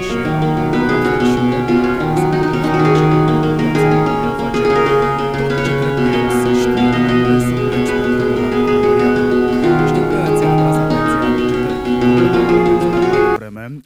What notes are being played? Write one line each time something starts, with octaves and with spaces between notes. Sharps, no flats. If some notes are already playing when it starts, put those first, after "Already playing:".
Already playing: F#3 C#5 D#5
A#3
D#3
A#3
F#3
B2 B4
G#3 G#4
C#4 F#4
B2
B2
C#4
B2 F4
C#4
D#3
F#3
F#3 D#4
D#3 D#4
C#4
D#3 D#4
F#4
D#3
G#4
D#3 G#4
F#3
A#3
A#3
A#3 A#4
D#3 G#4
C#4
C#4
A#3
A#3
C#4 G#4
G#4
C#3
A#4
C#3 G#4
C#3
C#3
C#3
C#4 B4
C#5
C#3 B4
C#4
B2
C#5
A#3 D#5
B2
B2
A#3
B2 F5
B2 D#5
B2 D#5
B2
B2
G#3
B2 C#5
G#3 B4
B2
G#3
B2 A#4
B3 G#4
B3 G#4
G#3 F#4
B2 F#4
G#3
B2
B2 F#4
D#3 F4
G#3
C#4
D#3
G#3
D#3
C#4
C#4
C#4 D#4
A#3
B2
B2
C#4
C#4
B2
B2
F3 C#4
A#3 F4
F3 G#4
F3
F3
C#4 F4
F#4
F3 G#4